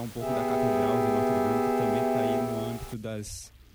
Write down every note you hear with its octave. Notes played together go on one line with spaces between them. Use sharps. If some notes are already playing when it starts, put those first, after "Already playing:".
B3 G4 G#4 E5